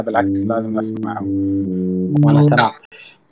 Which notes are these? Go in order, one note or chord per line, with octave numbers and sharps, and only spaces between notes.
G2
A2
A2
G2
F#2
D3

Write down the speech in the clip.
بالعكس لازم نسمع ونتناقش